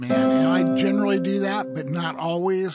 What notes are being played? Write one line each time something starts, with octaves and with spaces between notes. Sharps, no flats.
G3 C4 E5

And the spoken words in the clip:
man. And I generally do that, but not always.